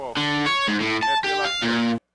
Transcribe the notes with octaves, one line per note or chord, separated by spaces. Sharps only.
D3
C#5
G#2
A2
A5
G4
F5
A#2